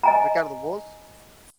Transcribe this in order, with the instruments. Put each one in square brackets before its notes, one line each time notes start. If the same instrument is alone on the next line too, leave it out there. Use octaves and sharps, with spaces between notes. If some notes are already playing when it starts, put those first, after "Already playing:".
[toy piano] D#5 G#5 A#5